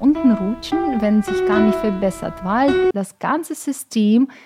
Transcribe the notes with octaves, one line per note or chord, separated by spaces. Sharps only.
E4
G4
F#4
F#4
E4
F#4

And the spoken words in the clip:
unten rutschen, wenn sich gar nicht verbessert, weil das ganze System